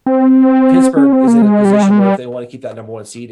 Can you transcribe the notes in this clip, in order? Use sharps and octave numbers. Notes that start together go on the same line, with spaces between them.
C4
C#4
C4
A#3
G#3
G3
G#3
G3
G#3
G3